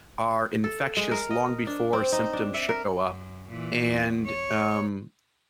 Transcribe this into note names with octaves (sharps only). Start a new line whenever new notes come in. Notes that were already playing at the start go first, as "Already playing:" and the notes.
A4
G#3
A#4
D#5
D4
C4
D#4
D4
E5
A#4
F#2
A#2 E3
E2
C#5